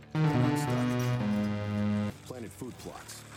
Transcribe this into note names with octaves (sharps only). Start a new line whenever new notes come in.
D#3
D3
B2
D3
B2
G#2